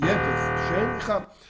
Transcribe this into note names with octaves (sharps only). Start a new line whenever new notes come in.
D#1